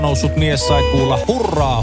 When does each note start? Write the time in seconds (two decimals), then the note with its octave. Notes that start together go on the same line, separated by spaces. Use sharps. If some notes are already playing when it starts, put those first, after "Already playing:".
Already playing: D#5
0.62 B4
1.06 C#5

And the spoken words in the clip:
noussut mies sai kuulla hurraa